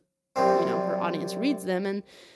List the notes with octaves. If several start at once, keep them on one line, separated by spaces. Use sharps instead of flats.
C2 F#2 G3 C4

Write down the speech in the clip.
you know her audience reads them and